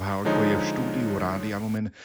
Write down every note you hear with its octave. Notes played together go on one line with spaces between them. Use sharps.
D3 F3 G#3 D#4 C#5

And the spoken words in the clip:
Hálko je v štúdiu Rádia Lumen